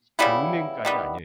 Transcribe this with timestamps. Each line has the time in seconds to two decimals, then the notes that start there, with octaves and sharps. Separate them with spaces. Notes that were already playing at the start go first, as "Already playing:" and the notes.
0.19 C#3 G3 B3 E4
0.85 D#3 G3 B3